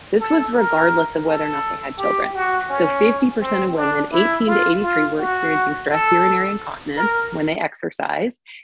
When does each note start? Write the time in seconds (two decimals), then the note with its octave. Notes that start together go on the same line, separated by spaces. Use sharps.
0.20 A4
0.55 A#4
1.27 A4
1.98 G4
2.34 F#4
2.69 C#4
3.40 C4
3.77 D4
4.12 E4
4.47 F4
4.83 F4
5.19 F#4
5.90 A4
6.96 A#4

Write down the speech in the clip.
This was regardless of whether or not they had children. So 50% of women 18 to 83 were experiencing stress urinary incontinence when they exercise.